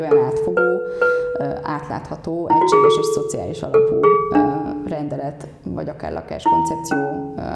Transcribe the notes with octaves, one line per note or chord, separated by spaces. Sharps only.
A4
B4
B4
E4
F#4
G#4
A4
A4
G#4
D4
E4
C#4